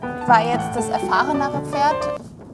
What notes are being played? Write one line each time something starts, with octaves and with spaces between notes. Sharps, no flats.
B3 G5
A5
E3
G5
A2
F#5
A3 A5
G5
F#3
E5
B2
D5
D3
D5
D2
C5
D5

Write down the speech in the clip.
war jetzt das erfahrenere Pferd ein